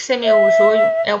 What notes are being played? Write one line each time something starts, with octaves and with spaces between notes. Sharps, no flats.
E5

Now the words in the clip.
semeou o joio é o